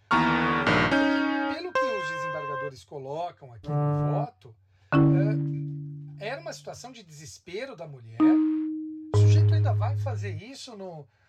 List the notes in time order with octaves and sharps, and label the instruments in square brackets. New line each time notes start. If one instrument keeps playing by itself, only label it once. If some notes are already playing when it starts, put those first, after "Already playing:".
[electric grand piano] D#2 E3 B3 A#5 C#6 F6
A#1 G2 D#3
C#4 D#4 G6
C5
[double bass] D3
[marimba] D3 C#4 E4
D#4
G#2